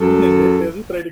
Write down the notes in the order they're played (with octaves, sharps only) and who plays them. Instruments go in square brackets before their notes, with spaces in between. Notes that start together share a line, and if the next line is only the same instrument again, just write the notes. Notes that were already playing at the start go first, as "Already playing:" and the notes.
[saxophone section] F#2 A4